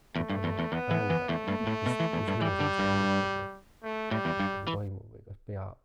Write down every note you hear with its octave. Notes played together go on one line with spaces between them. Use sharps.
E2 A3
G2
E2
E2
E2 B3
E3
E3
E2 A3
G2
A2
B2
E3
E2
G2
E3 G3
D3
G2
A3
A2 G3
E2
G2
E3